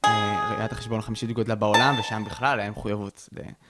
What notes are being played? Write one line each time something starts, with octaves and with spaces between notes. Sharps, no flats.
G#4
A5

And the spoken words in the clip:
ראיית החשבון החמישית בגודלה בעולם, ושם בכלל היה מחויבות